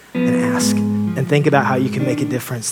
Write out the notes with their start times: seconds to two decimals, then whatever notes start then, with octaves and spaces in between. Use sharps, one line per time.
0.15 F3 B3
0.61 G#2
1.07 F3
1.52 G#2
1.99 D#3 D4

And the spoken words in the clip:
and ask and think about how you can make a difference?